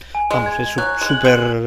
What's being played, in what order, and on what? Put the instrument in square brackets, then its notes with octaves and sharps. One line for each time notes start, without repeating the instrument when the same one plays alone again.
[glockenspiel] G#5
[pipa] G#3
[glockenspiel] G#6
[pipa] F#3 [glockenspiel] F#6
[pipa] G#3
[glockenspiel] F#7
[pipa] G#3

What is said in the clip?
vamos, é super,